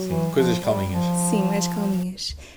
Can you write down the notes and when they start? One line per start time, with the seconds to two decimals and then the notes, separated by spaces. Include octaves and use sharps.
0.07 E3
0.36 F3
0.63 G3
0.91 F3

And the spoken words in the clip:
Sim, coisas calminhas. Sim, mais calminhas.